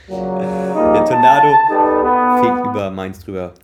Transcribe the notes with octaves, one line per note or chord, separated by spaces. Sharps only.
A#2 C#3 F#3
C#3 F3 G3 A#3 D#4
A5
G3 B3 D#4 G4 A4
B3